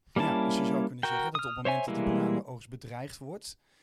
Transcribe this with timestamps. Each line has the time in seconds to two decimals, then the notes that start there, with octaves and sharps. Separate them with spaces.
0.16 G3 A#3 C#4 E4 A5
1.03 F#4 A#4 G5
1.35 D#6 F6
1.65 C5 C#5 E5 G#5
1.88 E3 G3 G#3 A#3 E4